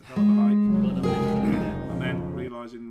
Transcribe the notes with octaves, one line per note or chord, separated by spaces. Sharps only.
G#3
F1 F#3
C#2 F#2 G#3 G#4 A#4 G5
D#4
B1 F2 C#3